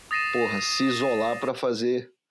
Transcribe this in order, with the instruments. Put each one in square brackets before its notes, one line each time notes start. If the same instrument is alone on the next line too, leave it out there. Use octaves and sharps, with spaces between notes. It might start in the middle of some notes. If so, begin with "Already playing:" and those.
[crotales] D#6 A6 A#6 C7 D#7 E7